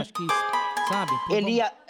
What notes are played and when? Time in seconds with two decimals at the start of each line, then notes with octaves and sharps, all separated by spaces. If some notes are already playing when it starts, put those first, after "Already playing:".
0.15 D#6
0.29 G#4 C5 D#5 D6
0.53 B5
0.77 G#5
0.87 C6
0.93 B5
1.08 C6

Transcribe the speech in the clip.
acho que, sabe? Pô, Ele vamos- ia,